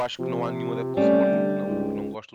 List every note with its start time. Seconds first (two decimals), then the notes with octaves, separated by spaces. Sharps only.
0.20 C3 F3
0.97 C3 G3 A3 C#4
1.30 D3
1.67 C#2 G#2